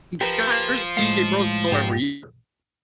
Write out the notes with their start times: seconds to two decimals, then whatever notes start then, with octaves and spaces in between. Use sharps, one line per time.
0.21 F3 G4 A#4 B4
0.97 A2 G#3 F5
1.71 G#2 G4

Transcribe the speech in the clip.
Scott, there's PA pros go every year,